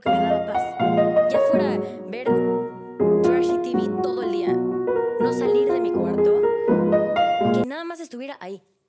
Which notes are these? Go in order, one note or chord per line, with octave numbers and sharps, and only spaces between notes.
F2 F3 G#3 F5
D#5
F#5
A#2 F3 G#3 F5
D#5
D#5
C#5
G#2 F#3
B2 F#3 A#4
F#2 F3 G#3 G#4
F4
F4
G#2 F#3 F#4
F#4
F4
B2 F#3 F#4
F#4
B4
A#4
B2 F#3 A#4
G#4
F4
F2 F3 G#3
G#4
A#4
G#2 F3 G#3 B4
D#5
F5
A#2 G#3